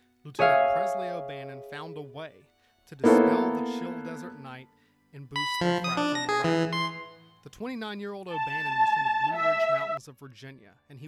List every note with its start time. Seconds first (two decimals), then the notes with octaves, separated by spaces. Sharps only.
0.39 G#4 C#5 E5 F5
3.04 A#3 B3 E4 A4 C#5
5.36 B5
5.61 F3
5.84 D#6
5.97 D4
6.15 A#6
6.29 G#4
6.44 E3
6.73 C6
8.31 A5
9.34 E5